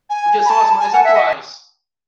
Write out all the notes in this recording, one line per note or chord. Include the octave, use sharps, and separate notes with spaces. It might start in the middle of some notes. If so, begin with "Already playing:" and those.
G#5
B5
A5
G#5
F#5
E5
D#5